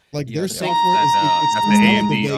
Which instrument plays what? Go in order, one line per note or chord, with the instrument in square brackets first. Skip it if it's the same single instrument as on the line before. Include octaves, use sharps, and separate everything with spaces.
[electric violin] A#5
[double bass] G#3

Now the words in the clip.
Like Yeah, their software that's is it, it's, that's it's the not like the AMD,